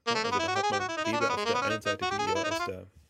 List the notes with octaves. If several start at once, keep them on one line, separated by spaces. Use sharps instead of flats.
A#3
A3
A#3
B3
E4
F#4
G4
G#4
G4
F#4
E4
D#4
E4
D4
C#4
B3
G#3
A#3
B3
C#4
D#4
D#4
F#4
G4
G#4
A4
E4
D#4
E4
F4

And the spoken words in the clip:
Ne? Also dann hat man Rewe auf der einen Seite, die eher aus der,